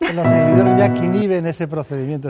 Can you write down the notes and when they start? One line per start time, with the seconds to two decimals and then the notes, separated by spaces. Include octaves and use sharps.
0.24 B2 E5
0.52 B2
0.66 F#5
0.80 B2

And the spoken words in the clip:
Los inhibidores ya que inhiben ese procedimiento.